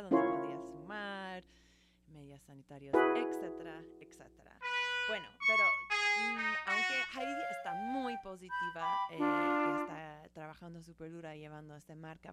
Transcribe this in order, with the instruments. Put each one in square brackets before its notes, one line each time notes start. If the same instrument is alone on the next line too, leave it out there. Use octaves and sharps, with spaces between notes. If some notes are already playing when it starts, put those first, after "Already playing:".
[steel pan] C#4 E4 F4 A#4 C#5 C6
E4 F#4 G#4 B4
[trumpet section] B4
C#6
G#4
D#4
F#4
[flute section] C#5 F5
G5
B5 G6
G5 B5 D6
D4 F4